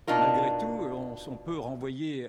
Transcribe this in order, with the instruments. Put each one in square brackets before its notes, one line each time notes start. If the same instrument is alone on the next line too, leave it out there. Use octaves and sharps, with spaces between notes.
[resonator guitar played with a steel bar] B2 D4 D#4 F4 A#4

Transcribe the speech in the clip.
malgré tout, on, peut renvoyer...